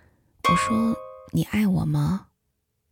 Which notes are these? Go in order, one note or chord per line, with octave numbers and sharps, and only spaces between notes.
C5 D#5 C#6 D6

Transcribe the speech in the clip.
我说：“你爱我吗？”